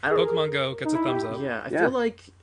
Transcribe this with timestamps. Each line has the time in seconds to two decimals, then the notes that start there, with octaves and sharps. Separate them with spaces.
0.10 G#4
0.20 A#4
0.85 D#4
0.95 E4
1.08 G4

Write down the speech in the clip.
I Pokemon Go gets a thumbs up. Yeah, I Yeah. feel like